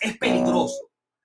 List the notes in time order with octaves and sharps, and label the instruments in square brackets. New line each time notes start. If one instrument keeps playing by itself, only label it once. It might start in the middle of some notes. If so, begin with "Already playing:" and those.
[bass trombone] B1 [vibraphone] C#5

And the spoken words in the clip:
es peligroso